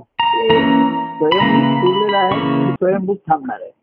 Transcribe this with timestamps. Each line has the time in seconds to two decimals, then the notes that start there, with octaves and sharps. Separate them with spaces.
0.20 A#5
0.50 E3 A#3 C#4 A#5
1.32 B5
1.40 C#3 E3 A#3 A#5
1.63 B5
1.86 B5
2.09 B5
2.31 C#3 E3 A#3 C#6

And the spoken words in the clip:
ते स्वयंभू स्फुरलेलं आहे आणि स्वयंभूत थांबणार आहे.